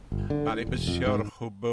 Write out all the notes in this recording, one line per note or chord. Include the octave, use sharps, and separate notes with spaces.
G1
D3
A2
E1
F2
G#2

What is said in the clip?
بله بسیار خوب.